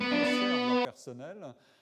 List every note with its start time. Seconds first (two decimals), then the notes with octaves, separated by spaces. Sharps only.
0.01 B3
0.11 D4
0.22 B3